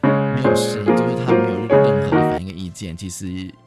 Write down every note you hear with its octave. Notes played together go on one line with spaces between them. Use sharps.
C#3 G#3 C#4
A#2 G#3 C#4 G#4 C5
F3 A#3 F4 G#4
F#3 A#3 F4 C5
C#3 G#3 C#4 G#4 C#5
D#3 A#3 D#4 F#4